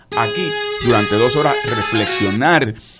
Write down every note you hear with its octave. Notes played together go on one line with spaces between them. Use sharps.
G#4
G4
G#4
A4
G#4
F4
F#4